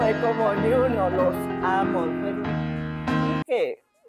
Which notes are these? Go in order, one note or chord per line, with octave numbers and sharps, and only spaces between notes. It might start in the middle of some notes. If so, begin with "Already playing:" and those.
Already playing: F1 F2 D#3 D#5
F1 F2 D#3
C2 C3 F3 D#5
G#4
G4
G4
F4
C2 C3 F3 D#4
D#2 D#3
D#2 D#3 C4
A#3